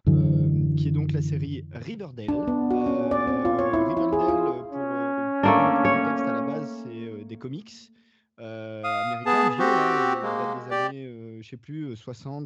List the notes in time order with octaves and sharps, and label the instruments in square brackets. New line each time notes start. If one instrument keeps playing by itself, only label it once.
[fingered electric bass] F#2 D3 E3
[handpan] D4
B3
F#4
C#4
D5
C4
F4
C#5
E4
E4
G#4
F4
[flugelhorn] C#4
[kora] A3 A#3 D4
C#5
[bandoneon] F5 D#6
B3 G#4 A5
C4 F#4 G4
G#3 A#3
G4 D5